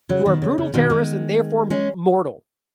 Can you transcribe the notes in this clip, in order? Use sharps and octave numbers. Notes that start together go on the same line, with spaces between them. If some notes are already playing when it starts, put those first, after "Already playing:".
C#3 F#3
B2 D#3
C#3
C#3
B2 D#3
D#3 G#3
G#3 C#4